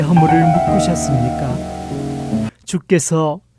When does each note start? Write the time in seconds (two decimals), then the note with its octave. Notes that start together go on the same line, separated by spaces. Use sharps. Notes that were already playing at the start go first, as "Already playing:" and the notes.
Already playing: D#2 C#3 F#3 D5
0.17 G5
0.26 D#2 F#5
0.41 F5
0.54 E5
0.67 D#2 D#5
1.08 D#2
1.50 F#3
1.91 C#3
2.32 A2